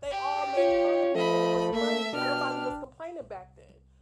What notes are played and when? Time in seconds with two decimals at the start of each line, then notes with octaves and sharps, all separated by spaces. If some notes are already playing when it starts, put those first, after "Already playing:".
0.11 G4
0.57 F4 C#5
1.15 F3 A3 D#5 B5
1.73 A#3 E5
2.13 B2 D4 G4 F6